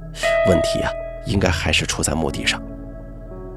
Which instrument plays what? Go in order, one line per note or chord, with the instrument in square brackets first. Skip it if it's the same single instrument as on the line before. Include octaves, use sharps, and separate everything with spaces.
[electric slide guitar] D#5 E5